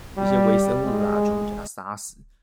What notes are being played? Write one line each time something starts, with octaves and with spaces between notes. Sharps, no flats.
G3
G#3